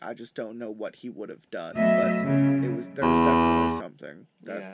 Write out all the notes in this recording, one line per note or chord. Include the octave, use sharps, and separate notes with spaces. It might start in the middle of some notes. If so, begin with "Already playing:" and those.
F#3 A3 B3 D#5 E5
C#3
E2